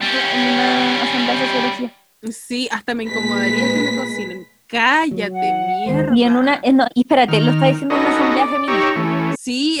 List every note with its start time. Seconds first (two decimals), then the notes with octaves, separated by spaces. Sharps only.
0.01 G3 C#4
3.06 A#2 G#3 B4 B6
5.11 F#3
5.31 F#5
5.86 D#2 D#3 G#3 C5
7.28 D#3 F6
7.90 C#4 D#4 F#4 A4 B4 D#5
8.38 D5
8.68 D#4 G4 C#5 A#5 C#6 E6
8.96 E3 A3 C#4